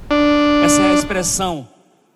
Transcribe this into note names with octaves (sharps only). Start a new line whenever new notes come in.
D4